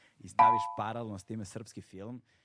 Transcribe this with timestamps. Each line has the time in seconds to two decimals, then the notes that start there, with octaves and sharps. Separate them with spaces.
0.39 F5 A5 B5